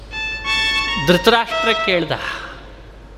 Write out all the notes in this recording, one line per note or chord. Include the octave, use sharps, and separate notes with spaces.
A5
A5 C#6
A#5
E5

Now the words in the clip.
ಧೃತರಾಷ್ಟ್ರ ಕೇಳ್ದ